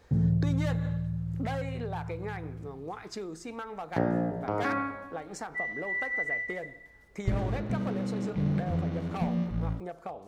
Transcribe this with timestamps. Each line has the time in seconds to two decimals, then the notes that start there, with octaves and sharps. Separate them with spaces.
0.11 C#2 A2 E3
3.96 A#1
4.48 G#2
4.64 C#4
5.55 B6
7.27 G#1 A#2 G#3
7.69 B2 G3
8.36 F2 D3 G3
8.66 F2 E3
9.21 F3 A#3
9.51 A1